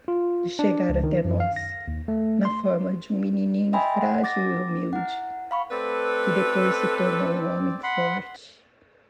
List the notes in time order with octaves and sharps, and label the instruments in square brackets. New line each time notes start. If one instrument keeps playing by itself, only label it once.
[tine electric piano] F4
D4
C#2
D#3
F#2
F5
A#6
D#2
A3
C6
[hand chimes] D#5 E5 G5 G#5 B5 C6
F#5
D6 A6 A#6
E4 F#5
F5 B5 C#6
[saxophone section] A3 A4 B4 [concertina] C4 D5
[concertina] F#5 B5 C6